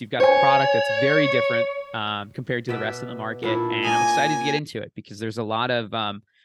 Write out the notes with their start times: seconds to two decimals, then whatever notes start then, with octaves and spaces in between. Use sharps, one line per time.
0.20 C5 C#5 G#5
2.69 B2 D5 E5
3.42 A#2 D4 E4
3.84 A#3 D#5 G#5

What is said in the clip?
You've got a product that's very different um, compared to the rest of the market, and I'm excited to get into it because there's a lot of um,